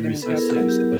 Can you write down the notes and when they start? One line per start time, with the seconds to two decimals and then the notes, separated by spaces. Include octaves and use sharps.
0.22 B3 E4 A4 B4
0.38 G#4 A#4
0.53 F#3 B3 E4 G#4 A#4
0.68 G4